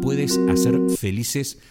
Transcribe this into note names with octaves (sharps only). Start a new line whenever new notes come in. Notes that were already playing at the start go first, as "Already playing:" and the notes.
Already playing: F#3 C4 F4
F#3 C4 F#4 A#4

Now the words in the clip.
puedes hacer felices